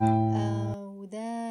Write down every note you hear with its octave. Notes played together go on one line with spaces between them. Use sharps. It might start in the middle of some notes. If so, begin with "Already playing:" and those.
Already playing: A2 G5